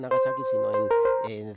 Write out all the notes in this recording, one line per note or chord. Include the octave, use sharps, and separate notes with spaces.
C5
C5
A#4
C5